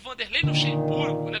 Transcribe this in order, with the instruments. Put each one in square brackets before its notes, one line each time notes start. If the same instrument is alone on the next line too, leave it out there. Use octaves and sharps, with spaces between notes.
[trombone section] A#2 D#3 [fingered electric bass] D3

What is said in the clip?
Vanderlei Luxemburgo, né?